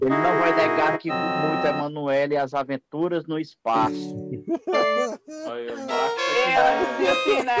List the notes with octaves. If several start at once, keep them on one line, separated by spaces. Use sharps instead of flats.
D#4 E4 F#4 G#4 D#5
F2 F#3 C4 D#5 E6
D3 F#3
A3 D5 C7
G#3 A4 A#4 E5 F#5
F4 C5 C#5
A#3 C#4 D#4 B4 D#5 F5
C5 D#6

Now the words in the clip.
Ele não vai negar que muito Emanuele e as aventuras no espaço. Aí, o Max é Ela dizia aí. assim, né?